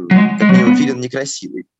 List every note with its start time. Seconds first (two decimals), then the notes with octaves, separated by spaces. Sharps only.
0.11 F#3
0.16 G#3
0.42 G#3
0.49 F#3
0.55 G#3
0.67 B3